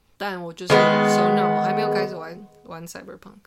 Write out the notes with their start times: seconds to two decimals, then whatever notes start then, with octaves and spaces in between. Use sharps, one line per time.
0.70 D#3 G#3 B3